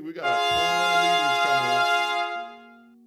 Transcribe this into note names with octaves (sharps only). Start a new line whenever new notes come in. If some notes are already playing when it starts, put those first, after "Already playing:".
F4 G#4 F5